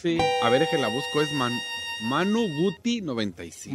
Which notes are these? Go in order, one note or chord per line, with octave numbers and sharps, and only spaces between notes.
B4 G5 A#5